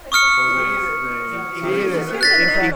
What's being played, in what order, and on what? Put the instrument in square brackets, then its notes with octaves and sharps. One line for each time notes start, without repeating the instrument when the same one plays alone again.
[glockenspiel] C#6 D#6 F6 C#7
F#6 A6 B6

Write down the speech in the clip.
o de, de- sí, de- entenderlo.